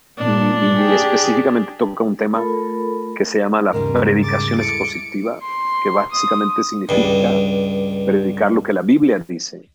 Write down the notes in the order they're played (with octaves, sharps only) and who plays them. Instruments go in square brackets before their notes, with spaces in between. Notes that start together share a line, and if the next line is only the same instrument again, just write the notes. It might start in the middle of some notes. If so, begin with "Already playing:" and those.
[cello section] A#2 [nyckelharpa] D4
[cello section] G4 G#4
[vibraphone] A3 F4 A4 A#4 B5
[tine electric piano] E2 G#2 C#3 [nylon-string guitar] G3 G#3 A#4
[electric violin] D6 A6
[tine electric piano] E4 A4 [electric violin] C#7 D7
[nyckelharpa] C6
D#6
[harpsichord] C#2 G2